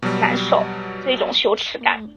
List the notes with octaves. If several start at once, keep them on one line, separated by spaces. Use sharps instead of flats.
B2 F#3 G3